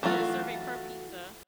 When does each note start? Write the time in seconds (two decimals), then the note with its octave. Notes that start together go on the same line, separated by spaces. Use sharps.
0.03 E3 F#3 A3 F4